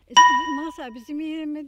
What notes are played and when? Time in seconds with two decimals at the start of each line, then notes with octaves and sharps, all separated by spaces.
0.17 B5 A#6